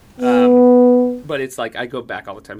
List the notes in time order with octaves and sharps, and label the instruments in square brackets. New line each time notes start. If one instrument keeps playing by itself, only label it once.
[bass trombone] B3